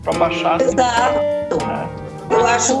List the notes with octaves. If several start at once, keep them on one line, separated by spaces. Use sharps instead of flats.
E3 F3
D4
D2 D#3
F#4 A4 B4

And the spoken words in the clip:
para baixar. Exato. É. Eu acho